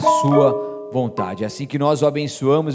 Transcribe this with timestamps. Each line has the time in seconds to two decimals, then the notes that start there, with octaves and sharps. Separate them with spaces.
0.02 D#4 D#5 E5 B5
0.32 G#4 D#5 D6
1.18 F#4